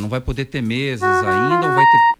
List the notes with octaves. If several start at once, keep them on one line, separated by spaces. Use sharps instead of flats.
F#4
F#4
F4
F#4
A#5